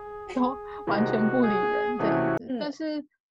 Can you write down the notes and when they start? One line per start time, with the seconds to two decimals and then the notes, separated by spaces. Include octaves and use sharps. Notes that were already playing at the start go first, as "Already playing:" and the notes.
Already playing: G#4
0.31 G#4
0.87 C2 C3 D#3 G#3 D#4 F#4
1.43 G#4
1.99 C3 E3 A3 C#4 E4 F#4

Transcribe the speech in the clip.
都完全不理人这样子，但是